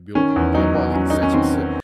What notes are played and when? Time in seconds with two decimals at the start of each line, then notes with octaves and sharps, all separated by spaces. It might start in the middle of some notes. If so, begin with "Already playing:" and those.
0.15 D#3 C#4
0.36 E2
0.55 F#3 D#4
0.75 E2
0.94 F#3 C#4
1.10 D#3 D#4
1.23 C#4
1.34 D#3 C4
1.53 D#3